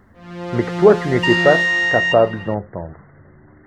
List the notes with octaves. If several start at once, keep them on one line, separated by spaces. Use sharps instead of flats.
F3
A#5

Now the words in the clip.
mais que toi tu n'étais pas capable d'entendre.